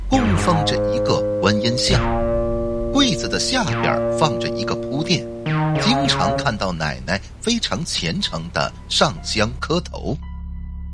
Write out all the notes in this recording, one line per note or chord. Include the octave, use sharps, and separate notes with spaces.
G#2
F#2
G#2
A#2
A#2
D#3
C#3
C#3